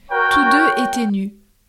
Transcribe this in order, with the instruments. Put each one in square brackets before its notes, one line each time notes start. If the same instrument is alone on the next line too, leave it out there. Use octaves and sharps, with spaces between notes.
[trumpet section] F#4 A#4 C#5 G5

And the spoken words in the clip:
Tous deux étaient nus,